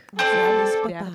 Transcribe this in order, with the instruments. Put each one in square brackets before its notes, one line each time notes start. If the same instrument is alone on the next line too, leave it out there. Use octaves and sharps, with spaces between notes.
[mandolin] C4 C5 D5 [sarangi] A4